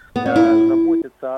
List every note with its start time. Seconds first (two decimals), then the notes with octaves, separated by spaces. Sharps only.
0.16 B3
0.26 C#4
0.36 E4